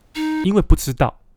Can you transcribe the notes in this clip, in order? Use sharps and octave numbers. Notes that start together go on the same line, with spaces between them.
D#4